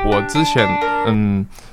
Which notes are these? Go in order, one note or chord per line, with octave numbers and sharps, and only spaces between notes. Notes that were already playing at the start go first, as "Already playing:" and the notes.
Already playing: G4
D4
D4
D4
A#4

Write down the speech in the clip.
我之前嗯，